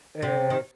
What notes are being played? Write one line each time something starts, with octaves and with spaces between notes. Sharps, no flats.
C3
D#3